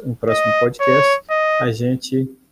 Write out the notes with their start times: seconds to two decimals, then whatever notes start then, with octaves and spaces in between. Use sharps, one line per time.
0.30 D#5
0.81 C#5
1.31 D#5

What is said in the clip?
um próximo podcast, a gente